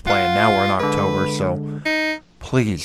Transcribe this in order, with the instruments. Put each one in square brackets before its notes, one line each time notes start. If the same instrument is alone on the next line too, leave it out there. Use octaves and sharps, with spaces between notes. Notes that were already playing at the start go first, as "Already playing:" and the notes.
[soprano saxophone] F4 [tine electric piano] F5 F#5
[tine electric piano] D3 G#3 [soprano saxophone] B4
[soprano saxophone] D#4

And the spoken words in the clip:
play, and now we're in October, so please